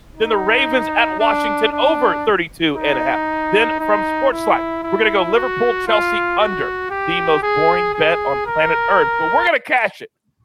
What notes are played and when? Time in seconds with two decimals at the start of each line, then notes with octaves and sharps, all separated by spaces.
0.16 D#4
1.19 D4
1.71 D4
2.76 D#4
3.80 D#4
4.31 E4
4.83 E4
5.35 F#4
5.87 F4
6.38 F#4
6.91 G4
7.43 G#4
7.94 G#4
8.46 A#4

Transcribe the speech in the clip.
Then the Ravens at Washington over 32 and a half. Then from Sportsline, we're going to go Liverpool, Chelsea under. the most boring bet on planet Earth, but we're going to cash it.